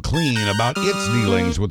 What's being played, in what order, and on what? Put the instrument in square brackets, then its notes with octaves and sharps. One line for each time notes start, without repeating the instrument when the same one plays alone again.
[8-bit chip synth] A5 G#6 A6
A#5 F#6 G6
G3 D#6 F6
A#3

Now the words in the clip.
clean about its dealings with